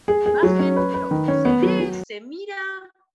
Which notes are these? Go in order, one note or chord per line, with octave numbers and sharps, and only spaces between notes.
G#4
G#4
F#3
C#4
B4
B4
D#3
C#4
B3
F#3
F#3